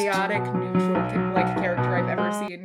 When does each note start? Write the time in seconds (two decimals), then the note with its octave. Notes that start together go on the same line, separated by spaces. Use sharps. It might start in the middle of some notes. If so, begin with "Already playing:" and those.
Already playing: A5
0.14 F#3
0.34 B2
0.55 F#3
0.75 F#3
0.95 B1
1.16 F#3
1.36 B1 F#5
1.56 B1
1.77 B2
1.97 F#3
2.18 G#3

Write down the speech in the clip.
chaotic, neutral like character I've ever seen.